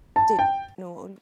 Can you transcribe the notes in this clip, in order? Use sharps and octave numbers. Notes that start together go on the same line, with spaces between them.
A5
G5